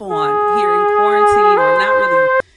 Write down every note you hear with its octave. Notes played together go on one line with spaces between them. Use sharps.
G#4
C5